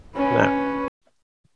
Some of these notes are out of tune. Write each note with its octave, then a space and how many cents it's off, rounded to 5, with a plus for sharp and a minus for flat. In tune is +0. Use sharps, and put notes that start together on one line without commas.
C#4 +0 B4 +0